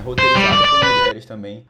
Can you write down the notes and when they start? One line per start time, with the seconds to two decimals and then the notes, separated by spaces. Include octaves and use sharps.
0.19 C5
0.35 G3
0.52 D5
0.65 D5
0.83 B4